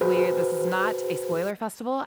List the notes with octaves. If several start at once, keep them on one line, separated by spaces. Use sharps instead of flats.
F#4 G#4 B4 C5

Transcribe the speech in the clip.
We. This is not a spoiler festival.